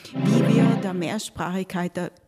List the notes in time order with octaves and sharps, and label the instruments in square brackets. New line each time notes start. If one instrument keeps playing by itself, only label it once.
[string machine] C#3 E3 G3 C4